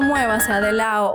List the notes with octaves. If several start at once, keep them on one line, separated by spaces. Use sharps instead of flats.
G#6
A#6
G#6
G#6
G6
F6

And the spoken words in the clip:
muevas, sea de lado